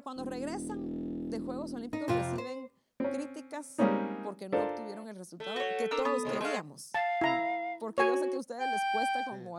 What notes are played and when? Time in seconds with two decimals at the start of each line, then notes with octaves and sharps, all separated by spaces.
0.17 E1
1.93 D#4
2.08 F2 C3 F4
2.38 C5
3.00 C4 C#4
3.78 G3 G#3 A#3 C4 C#4 D#4
4.52 D4 F4 A4 A#4 C5
5.40 A3
5.56 F#4 C#5
5.91 D4 A#4 E6
6.05 B3 D#6
6.25 A2 C3 G#3
6.41 G#3 A3 F5
6.94 F5 A5
7.21 E4 A#5
7.98 F#4 C#5 G#5
8.60 G5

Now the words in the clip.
cuando regresan de Juegos Olímpicos reciben críticas porque no obtuvieron el resultado que todos queríamos. Mm. Porque yo sé que a ustedes les cuesta como